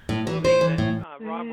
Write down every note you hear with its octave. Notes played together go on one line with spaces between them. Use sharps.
A2
E3
A2 C5
E3
A2